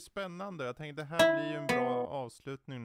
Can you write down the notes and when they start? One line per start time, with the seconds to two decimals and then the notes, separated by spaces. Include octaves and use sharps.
1.19 E4
1.69 B3